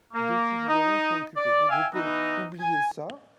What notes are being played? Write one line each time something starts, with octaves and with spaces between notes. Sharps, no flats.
A#3
D#4
D5
E5 F5 G5 G#5
E3 B3 D#4
G#5